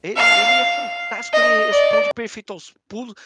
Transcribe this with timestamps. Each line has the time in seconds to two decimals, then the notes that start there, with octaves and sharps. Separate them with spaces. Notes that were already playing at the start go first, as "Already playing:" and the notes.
0.16 F5
1.33 D#5
1.72 D5